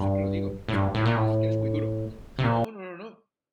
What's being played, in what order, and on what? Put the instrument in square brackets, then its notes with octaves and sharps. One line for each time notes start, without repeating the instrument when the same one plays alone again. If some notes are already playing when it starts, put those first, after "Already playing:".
Already playing: [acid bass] G2
A2
G2
A2
A#2
A2
C3
A#2